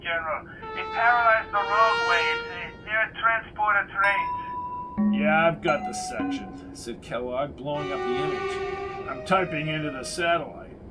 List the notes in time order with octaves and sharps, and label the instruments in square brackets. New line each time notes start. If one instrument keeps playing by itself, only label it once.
[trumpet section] A4
A#4
[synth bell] B5
G#3
F#5
C#4
[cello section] F#4 G4
D#5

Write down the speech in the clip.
General. It paralyzed the roadway. It's uh, near transporter trains. Yeah, I've got the section, said Kellogg, blowing up the image. I'm typing into the satellite.